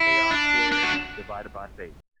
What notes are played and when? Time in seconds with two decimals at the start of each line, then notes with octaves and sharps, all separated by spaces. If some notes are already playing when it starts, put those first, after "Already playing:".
Already playing: E4
0.31 D4
0.72 D4
0.83 F#4